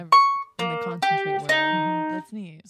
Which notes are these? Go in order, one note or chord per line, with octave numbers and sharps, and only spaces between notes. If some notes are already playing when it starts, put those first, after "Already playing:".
C#6
A#3
G4
D#4